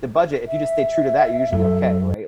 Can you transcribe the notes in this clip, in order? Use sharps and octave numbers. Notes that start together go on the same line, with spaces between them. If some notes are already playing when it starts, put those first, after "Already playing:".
E5
F#2 A4